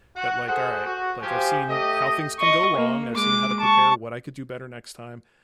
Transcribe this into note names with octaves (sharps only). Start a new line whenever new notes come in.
F#4 F#5
F#4 G#4 A4 C5 F#5
F#4
F3 G4 G#5
A3 G4 D#5
D#5 C#6
A#3
G#3 D6
A5 C#6